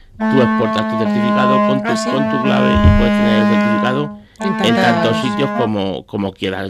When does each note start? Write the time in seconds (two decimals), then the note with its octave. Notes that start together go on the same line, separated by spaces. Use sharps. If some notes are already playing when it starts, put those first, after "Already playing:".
0.20 A3
0.62 A3
1.05 G#3
1.88 A3
2.06 G#3
2.16 A3
2.44 G#3
4.40 A3
4.68 A#3
4.96 A3
5.22 G#3
5.55 A#3